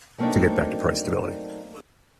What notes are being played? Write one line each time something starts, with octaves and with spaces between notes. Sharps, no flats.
F#3 A3 A#3 C4 D4 D#4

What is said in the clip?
to get back to price stability